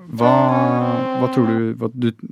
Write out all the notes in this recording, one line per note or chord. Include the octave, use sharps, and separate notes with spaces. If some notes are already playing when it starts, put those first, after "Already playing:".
D4
C#4
C4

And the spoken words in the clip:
hva, hva, tror du, hva, du,